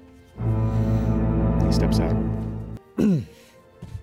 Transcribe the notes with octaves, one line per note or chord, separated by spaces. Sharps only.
A#1 E2 A2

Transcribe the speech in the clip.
And he steps out. My